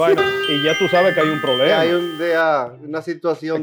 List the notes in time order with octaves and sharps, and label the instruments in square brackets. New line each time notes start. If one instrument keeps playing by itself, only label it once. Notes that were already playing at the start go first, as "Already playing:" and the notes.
[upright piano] G4 [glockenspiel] D#6
[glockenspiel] G7
C7
A6
D#6
G7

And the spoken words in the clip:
vaina, y ya tú sabes que hay un Que problema, hay un día, una situación